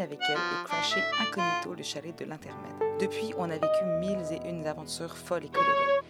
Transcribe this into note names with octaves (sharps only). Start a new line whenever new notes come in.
F#5
F3
D4
E5
D5
F4
A4
D#5
C#5